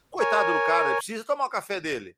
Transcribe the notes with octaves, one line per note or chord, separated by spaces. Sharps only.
A#4 C#5 G#5